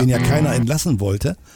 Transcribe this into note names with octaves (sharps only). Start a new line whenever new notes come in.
E2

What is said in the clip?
den ja mhm. keiner entlassen wollte.